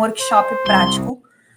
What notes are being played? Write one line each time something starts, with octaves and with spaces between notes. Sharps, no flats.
C5
C2 C6